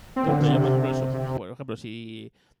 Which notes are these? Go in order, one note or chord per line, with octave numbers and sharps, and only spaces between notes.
C4
D3
D3
C3
C3